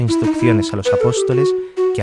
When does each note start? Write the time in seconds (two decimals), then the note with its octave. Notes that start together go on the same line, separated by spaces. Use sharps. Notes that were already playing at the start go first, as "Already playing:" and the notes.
0.09 E4
0.24 D#4
0.39 E4
0.86 B4
1.00 A4
1.16 G4
1.31 F#4
1.77 F#4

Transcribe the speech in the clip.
instrucciones a los apóstoles que